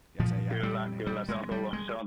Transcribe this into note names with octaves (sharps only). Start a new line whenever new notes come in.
A#2 F3
G3
G3
G#3
G3
G#3